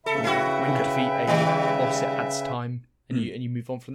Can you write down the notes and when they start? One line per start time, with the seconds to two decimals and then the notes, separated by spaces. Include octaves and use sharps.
0.06 C#3 A4 E5 B5
0.24 E4 F#4 B4 G5 G#5
1.27 D#3 G3